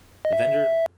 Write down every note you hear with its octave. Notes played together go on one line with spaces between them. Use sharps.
D#5
E5